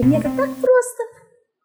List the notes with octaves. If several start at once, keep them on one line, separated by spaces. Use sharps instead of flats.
B2
A3
C4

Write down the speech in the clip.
И мне это так просто.